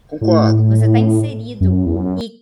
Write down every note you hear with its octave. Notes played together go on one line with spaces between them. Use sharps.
A2
F#2
E2
F#2